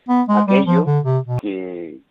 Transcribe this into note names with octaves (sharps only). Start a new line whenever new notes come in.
B3
G#3
G3
F3
D3
C3
B2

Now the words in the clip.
Aquello que